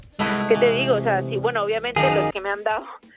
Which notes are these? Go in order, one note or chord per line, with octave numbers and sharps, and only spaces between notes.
C2 G#3 A3 B3 E4
C3 E3
F#2 D#3 F3 D#4 G#4 D5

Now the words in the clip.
¿qué te digo? O sea, sí, bueno, obviamente los que me han dado